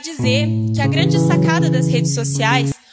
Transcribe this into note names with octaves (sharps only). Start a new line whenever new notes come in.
B2
A2
C#3
C#3
E3
E3
F#3
E3
C#3
C#3
C#3